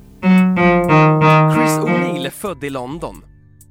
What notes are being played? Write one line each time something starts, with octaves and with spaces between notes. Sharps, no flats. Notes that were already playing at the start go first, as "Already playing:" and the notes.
F#3
F3
D#3
D#3
D#3
F3